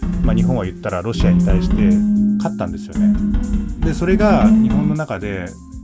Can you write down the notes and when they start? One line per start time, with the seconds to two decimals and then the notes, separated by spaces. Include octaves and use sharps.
0.02 F3
0.13 E3
0.24 F3
1.20 F3
1.49 F#3
1.70 A3
1.78 G#3
2.95 G#3
3.14 A#3
3.34 B3
3.53 A#3
3.82 A#3
4.11 A3
4.20 G#3
4.30 A3
4.41 A3
4.70 G3